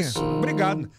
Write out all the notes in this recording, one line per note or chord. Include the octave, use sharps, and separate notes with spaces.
A#1 D#3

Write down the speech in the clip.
isso, né? Obrigado.